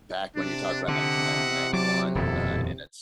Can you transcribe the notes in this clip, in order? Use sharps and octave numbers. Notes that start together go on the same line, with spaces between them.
C3 D4
D3 D#5 E5 F#5
F#3 D5 A5 D6
D#1 F2 B2 E4 A4